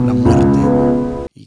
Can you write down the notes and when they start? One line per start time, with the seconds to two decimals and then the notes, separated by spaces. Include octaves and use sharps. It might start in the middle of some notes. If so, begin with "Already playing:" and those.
Already playing: B2
0.25 C#2
0.63 B3